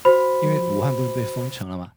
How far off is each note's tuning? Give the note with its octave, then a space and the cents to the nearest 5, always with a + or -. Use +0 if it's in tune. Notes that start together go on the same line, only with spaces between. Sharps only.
F#4 +0 C5 +0 B5 +0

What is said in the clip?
因为武汉不是被封城了吗？